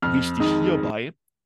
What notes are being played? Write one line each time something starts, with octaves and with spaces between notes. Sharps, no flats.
F2 F6
D#3 G#3 D#4 D#6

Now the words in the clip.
Wichtig hierbei,